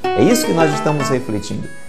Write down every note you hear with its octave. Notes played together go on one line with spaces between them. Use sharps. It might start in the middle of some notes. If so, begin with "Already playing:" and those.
F#4
D#4
A#4
G4
A3
A5
A3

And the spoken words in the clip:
É isso que nós estamos refletindo.